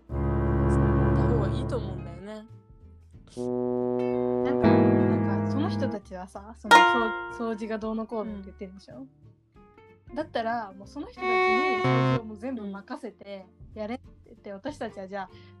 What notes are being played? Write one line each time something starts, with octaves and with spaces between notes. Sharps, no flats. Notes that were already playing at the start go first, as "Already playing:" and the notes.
C#2 A2
B2
G#2 E3 A#3
F4 A#4
F#4
C3